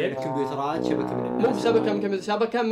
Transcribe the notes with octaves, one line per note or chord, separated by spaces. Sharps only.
C3
B1